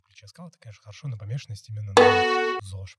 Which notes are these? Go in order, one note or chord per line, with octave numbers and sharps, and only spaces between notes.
B3 F#4 A4